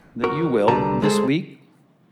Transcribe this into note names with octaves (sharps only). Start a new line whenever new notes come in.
F#4 A#4
C2 D3 G3 B4 A5 A#5
G#3 G#4 A4 C5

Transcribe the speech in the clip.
that you will this week,